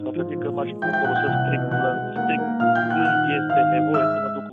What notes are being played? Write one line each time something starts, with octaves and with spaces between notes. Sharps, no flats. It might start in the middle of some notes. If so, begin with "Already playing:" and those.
Already playing: G#2
F3
A#2
G#3
F3 G5 G6
G5 G6
A#2 F#5 F#6
G5 G6
C2 F#5 F#6
B2
B2 F#5 F#6
G#3
A#3 F#5 F#6
A#3
A#2 F5 F6
G5 G6
A#2
F#5 F#6
F6
D#3 F#5 F#6
G#2
D#3 F5 F6
G#2
G#3 E5 E6